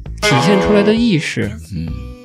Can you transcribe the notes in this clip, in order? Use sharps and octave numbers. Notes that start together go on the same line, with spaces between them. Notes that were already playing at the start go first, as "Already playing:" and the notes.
G#3
A#2
E2